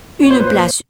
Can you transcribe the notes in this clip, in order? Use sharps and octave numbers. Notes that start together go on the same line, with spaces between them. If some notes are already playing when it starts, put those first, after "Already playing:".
A#2 C#5
C5
A#2 B4
A#2 C5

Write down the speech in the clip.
une place